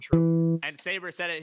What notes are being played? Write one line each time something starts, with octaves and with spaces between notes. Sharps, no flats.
E3